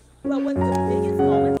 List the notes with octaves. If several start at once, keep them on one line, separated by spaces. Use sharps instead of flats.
C#4
F#2
A#5
G#5
G#3
C#3 F#5
F5